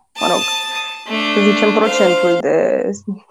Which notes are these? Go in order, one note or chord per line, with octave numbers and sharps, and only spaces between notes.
A5 D#6
A3 D4
C5 F5